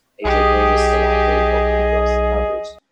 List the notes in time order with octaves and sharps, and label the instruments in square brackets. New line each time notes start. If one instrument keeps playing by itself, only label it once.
[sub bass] B1 [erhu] G4 [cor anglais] G#4 [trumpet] D#5